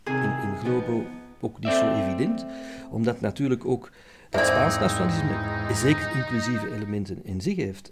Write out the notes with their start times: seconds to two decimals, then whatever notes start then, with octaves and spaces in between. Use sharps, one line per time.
0.06 C3 D#3 G#4
0.65 F3 B3 D#4
1.65 A3 C4 D5 E5
4.34 E2 G#2 A#3 C4 D#4 D5 E5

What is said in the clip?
in, in Globo ook niet zo evident, omdat natuurlijk ook dat Spaans nationalisme zeker inclusieve elementen in zich heeft.